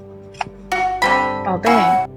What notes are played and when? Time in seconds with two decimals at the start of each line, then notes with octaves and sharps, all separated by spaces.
0.72 F#4
1.02 D3 C4 B5
1.66 C#4 E4 F#5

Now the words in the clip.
宝贝，